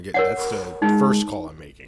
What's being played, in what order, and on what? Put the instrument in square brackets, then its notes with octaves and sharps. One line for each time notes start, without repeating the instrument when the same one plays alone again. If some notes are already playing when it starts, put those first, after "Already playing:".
[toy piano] A#4 C#5 F#5
[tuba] G#3 [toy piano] D#4